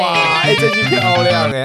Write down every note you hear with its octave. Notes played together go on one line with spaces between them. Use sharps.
G#4
G#4
F4
D3 A#4
C#3 D5
D5
C3
F5
B2
A#2 F5
A#2 F#5
A2 D5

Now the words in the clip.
哇，哎，这句漂亮哎！